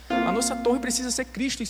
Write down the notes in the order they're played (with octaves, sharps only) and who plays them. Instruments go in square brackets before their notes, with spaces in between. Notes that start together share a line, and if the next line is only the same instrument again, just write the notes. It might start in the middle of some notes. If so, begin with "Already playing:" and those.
[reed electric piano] A#3 C4 [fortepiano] F4